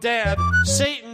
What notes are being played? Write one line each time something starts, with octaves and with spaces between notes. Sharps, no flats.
D#2 D5
F2 D6
F#6
G2 C#5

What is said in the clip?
dad, Satan,